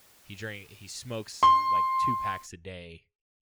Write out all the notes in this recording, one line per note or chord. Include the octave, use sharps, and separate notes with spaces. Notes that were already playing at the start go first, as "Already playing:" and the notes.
C6